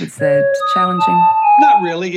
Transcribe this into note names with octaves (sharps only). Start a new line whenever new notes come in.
C#5
D#6
A5
G#5